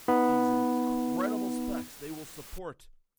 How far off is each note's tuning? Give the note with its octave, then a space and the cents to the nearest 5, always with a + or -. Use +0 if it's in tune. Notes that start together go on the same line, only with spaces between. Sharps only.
B3 +0 D#4 +30 B5 +0